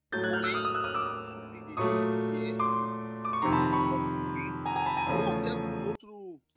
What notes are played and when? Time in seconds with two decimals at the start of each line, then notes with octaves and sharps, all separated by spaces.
0.12 A2 F#3 A3 G6 A6
0.24 F#6 G#6
0.33 F6 G6
0.44 E6 F#6
0.54 D#6 F6
0.65 D#6 F6
0.74 E6 F#6
0.84 D#6 F6
0.94 D6 E6
1.77 A#2 F#3 A3 C#6 D#6
2.59 C6 D6
3.25 D6
3.33 C#6
3.42 F2 C3 D#3 A#5 C6
3.53 A5 B5
3.72 B5 C#6
4.66 G#5 A#5
4.76 G#5 A#5
4.86 A5 B5
4.97 G#5 A#5
5.07 E2 C#3 F3 A3